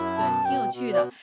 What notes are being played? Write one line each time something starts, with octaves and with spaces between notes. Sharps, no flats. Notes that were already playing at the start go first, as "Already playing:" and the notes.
Already playing: F#2 E4
B2 A5
B2 G5
B2
D5